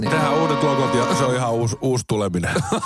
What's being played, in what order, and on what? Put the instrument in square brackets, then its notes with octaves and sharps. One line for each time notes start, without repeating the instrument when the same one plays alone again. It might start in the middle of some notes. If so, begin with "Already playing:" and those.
[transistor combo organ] C#3 A#3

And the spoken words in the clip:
Niin. tehdään uudet logot ja se on ihan uusi, uusi tuleminen.